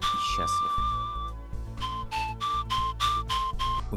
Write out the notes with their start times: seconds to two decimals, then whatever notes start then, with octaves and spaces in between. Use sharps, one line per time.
0.02 D6
1.81 C6
2.11 A5
2.40 D6
2.70 C6
3.00 D6
3.29 C6
3.59 C6